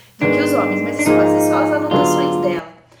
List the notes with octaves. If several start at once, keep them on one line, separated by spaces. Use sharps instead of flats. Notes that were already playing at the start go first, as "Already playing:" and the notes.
G#2 D#3 G#3 B3 D4
D4
G#2 F3 A#3 D#4 F4 G#4
D3 F#3 B3 D4 F4 G#4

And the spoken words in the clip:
do que os homens, mas isso pode ser só as anotações dela.